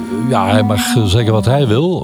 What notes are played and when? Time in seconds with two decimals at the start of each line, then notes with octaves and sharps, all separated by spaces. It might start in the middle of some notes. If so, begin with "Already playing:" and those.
Already playing: A#3
0.47 B3
0.71 B3
0.78 A#3
0.86 B3
1.20 G3
1.57 E3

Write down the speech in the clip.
Ja, hij mag zeggen wat hij wil.